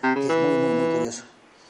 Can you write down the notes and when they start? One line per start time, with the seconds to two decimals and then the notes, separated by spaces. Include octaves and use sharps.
0.03 C3
0.15 C#3
0.29 E3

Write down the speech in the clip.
que es muy, muy, muy curioso.